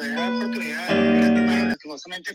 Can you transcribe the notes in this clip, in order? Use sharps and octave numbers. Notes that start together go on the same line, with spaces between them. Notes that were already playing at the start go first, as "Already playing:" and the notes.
Already playing: A#2
B4
F#2 D#3 G3 A#3
A#4
G#4